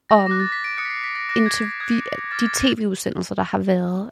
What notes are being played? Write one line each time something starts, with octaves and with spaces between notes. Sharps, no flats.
A#6
D6 F#6 A#6
A6
B6
D7
D#6 F#6 C#7
B6
C7
B6
A#6
D6 F#6 A#6
G#6
D#6 F#6 G#6
D6 F6 A6